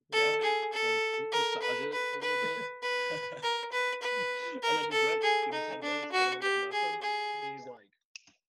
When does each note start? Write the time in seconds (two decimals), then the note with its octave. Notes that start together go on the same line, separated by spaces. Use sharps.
0.13 A4
0.42 G#4
0.73 A4
1.32 A#4
1.62 B4
1.93 B4
2.22 B4
2.82 B4
3.42 A#4
3.72 B4
4.02 B4
4.63 A#4
4.91 A4
5.22 G#4
5.52 D#4
5.82 D4
6.12 F#4
6.42 G4
6.72 G#4
7.02 G#4